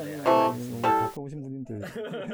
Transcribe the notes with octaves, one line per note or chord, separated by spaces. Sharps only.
C3 E3 A3
G3 E4 A4